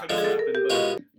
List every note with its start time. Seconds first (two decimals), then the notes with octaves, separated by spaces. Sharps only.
0.09 D3 F3 G#3 A4
0.18 G#4
0.24 A4
0.39 A#4
0.55 G4
0.70 B2 G#3 C#4 F4